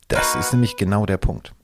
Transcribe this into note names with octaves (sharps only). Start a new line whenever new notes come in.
A#3 D#4 F#4 B4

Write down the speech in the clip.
Das ist nämlich genau der Punkt.